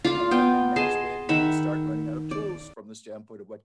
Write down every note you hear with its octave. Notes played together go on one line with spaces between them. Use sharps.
F4 D5 F5
B3 G5
G#4 D#5 A5 C6
D#3 E5 F#5 B5
D5